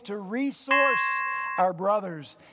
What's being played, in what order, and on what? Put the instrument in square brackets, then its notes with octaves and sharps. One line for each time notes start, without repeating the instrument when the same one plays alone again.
[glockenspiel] C6 C#6 G#6 A#6 C7 E7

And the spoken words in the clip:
to resource our brothers